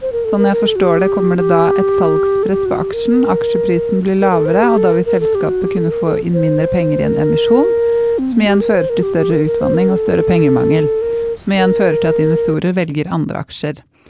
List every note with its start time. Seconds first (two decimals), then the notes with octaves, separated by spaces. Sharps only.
0.02 C5
0.12 A#4
0.25 A4
0.38 A#4
0.52 A#4
0.67 A4
0.76 F#4
0.81 G4
1.38 G4
2.43 A4
2.51 G4
2.65 F#4
2.79 G4
2.93 A#4
4.21 A#4
4.32 A#4
4.36 A4
4.46 C5
4.49 A#4
4.63 G4
4.77 A4
4.92 A#4
5.06 A#4
5.20 A4
5.35 G4
5.48 F#4
5.63 G4
5.77 A4
5.91 A#4
6.05 A4
6.34 C5
7.05 A#4
8.19 C4
8.32 A#3
8.47 G4
8.61 A#4
8.75 C5
8.90 A#4
9.03 G4
9.17 G4
9.31 A#4
9.46 A#4
9.61 C5
9.74 A#4
9.89 A4
11.02 A#4
11.58 A#4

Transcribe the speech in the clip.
Sånn jeg forstår det, kommer det da et salgspress på aksjen, aksjeprisen blir lavere, og da vil selskapet kunne få inn mindre penger i en emisjon, som igjen fører til større utvanning og større pengemangel, som igjen fører til at investorer velger andre aksjer.